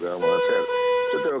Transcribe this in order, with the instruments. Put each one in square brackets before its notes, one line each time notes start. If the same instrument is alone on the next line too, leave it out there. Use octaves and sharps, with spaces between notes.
[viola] B4
B4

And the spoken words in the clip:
que vamos a hacer. Yo tengo